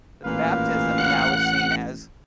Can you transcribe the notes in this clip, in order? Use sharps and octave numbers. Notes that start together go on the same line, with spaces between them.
A1 A#2 B4 F5
F#5 F#6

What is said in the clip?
that the baptism now is seen as